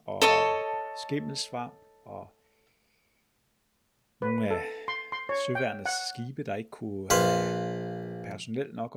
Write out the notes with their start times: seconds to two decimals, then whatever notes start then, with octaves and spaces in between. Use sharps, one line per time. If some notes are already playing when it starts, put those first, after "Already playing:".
0.22 A4 C#5 D#5 A5
4.22 B4
4.51 A4
4.88 C6
5.12 C6
5.29 C#5
5.55 G5
5.86 F#5
7.10 A#1 B4 C5 F5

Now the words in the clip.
og skimmelsvamp og nogle af søværnets skibe, der ikke kunne have personel nok